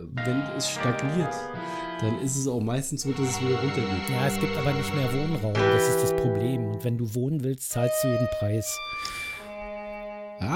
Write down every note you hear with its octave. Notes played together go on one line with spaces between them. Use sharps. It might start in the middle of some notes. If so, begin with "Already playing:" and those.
C#2 G#3 D#4 F5 A#6
A#3 G4 D5
B3 G#4 F5
F3 E4
G2 A#4 F#5 C#6 E6 C7
E3 G4 B4
D#5
D6
G#3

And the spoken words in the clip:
wenn es stagniert, dann ist es auch meistens so, dass es wieder runtergeht. Ja, es gibt aber nicht mehr Wohnraum, das ist das Problem. Und wenn du wohnen willst, zahlst du jeden Preis. Ja,